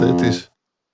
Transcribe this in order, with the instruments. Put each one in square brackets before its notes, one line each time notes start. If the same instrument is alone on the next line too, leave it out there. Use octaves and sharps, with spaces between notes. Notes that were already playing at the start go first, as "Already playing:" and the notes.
Already playing: [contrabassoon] F2